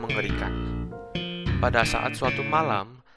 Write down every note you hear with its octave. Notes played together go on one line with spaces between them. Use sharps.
C3
A#1
F3
C2 F#2 A2
A2 D3
A2 C#3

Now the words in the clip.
mengerikan. Pada saat suatu malam,